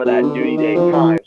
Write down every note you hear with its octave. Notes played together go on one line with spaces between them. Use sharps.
B2
D3
D#3
D#3
F3
E3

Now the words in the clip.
of that duty day time.